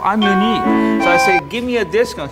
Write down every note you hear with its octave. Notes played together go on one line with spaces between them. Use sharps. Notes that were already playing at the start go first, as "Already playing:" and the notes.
F#4 G6 G7
A3 C#4 E4
C5 G5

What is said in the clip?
I'm unique. So I say, give me a discount.